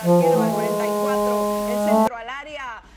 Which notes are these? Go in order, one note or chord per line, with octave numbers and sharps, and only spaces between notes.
F3
E3
A3
G#3
A3